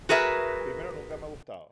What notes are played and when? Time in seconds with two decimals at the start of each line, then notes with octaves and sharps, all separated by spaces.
0.09 F#4 G#4 A#4 B4 E5